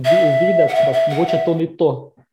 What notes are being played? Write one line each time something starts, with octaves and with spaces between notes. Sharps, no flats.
E5
F#5
E5
E5
F#5
E5